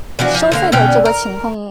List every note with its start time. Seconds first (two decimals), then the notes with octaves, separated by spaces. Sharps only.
0.19 E3 F3 D4 F#4
0.35 F3
0.52 D3 A#3 F5
0.72 B2 D3 C#4 G5
1.05 A#4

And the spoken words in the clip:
收费的这个情况